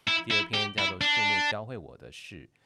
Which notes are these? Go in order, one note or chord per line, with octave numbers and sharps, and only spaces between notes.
E4
E4
G4
E4
D4